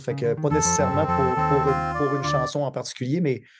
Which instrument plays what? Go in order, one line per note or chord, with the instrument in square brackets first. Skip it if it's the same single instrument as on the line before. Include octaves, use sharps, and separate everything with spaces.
[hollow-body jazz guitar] C#3
D3
D#3
[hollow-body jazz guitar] E2 E3 [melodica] A4
[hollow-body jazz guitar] F2 F3
[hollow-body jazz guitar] F#2 F#3 [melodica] C4
[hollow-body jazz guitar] G2 G3
[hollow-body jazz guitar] F2 F3 [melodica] A4
[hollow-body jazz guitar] D#2 D#3 [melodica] C4
[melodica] F4
D5
[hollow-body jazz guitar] D2 D3 [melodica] D5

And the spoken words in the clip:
Fait que pas nécessairement pour, pour, pour une chanson en particulier, mais